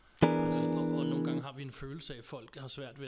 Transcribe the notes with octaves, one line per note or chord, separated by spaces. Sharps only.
E3 B3 D4 G#4 A#4